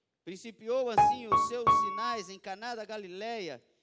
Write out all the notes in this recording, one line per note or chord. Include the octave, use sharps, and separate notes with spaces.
G#5
C#6
C#6